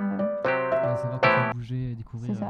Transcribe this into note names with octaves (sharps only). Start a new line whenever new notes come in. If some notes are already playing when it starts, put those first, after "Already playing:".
Already playing: G3 B3
D5
C3 F#3 C4 G4 C5
E5
D5
A2 E3 B3 E4 G4 C5